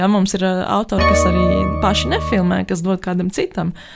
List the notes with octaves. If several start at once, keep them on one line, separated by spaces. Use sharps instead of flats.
D#2 D5 D#5 C#6